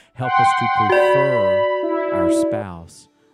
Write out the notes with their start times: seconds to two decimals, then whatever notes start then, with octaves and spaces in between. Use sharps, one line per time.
0.21 F#5 G5 C6
0.90 F#4 D5 B5
1.83 E4